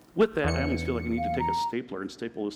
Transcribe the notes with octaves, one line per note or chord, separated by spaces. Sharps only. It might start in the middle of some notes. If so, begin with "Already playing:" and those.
E2 C#7
F5
A#5